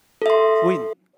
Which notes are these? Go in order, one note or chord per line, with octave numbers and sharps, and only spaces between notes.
A4 E5 C6